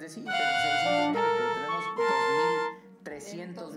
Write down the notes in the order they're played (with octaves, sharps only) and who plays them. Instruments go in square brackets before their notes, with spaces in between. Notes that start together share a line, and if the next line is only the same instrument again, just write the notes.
[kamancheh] F5 F#5 [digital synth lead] F#6
[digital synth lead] D4
[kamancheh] A4 [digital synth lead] A#4
[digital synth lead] C#6
[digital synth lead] A#4 [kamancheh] A5 C6